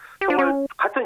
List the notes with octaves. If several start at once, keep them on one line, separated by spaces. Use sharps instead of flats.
G4
D4
C#4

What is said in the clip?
정말 같은